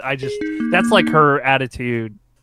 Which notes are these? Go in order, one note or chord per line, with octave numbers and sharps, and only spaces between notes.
G#4
D#4
A#3
A#3
D#4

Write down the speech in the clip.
I just that's like her attitude